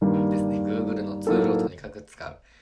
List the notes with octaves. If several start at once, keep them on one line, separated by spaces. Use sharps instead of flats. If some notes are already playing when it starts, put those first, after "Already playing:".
G2 D#3 G3 A#3 D4
A2 F#3 A#3 D#4 A4